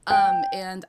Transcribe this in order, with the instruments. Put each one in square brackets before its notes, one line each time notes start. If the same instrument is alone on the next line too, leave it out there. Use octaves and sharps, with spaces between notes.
[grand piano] G5